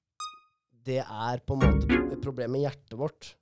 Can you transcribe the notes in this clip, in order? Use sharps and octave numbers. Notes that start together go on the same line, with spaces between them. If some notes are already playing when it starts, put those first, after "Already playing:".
D#6
G#1 C#2 D3 G3 A#4 C#6
B3 C#4 D4 F4 F#4 G#4